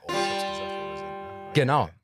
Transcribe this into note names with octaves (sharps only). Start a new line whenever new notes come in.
G3 F4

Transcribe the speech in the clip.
Oh, ich habe es gesagt, wo wir sind. Ne? Genau.